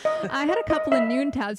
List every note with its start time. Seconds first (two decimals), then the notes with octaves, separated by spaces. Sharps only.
0.05 D#5
0.49 D#5
0.70 D#5
0.92 E5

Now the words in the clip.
I had a couple of Nuun tabs.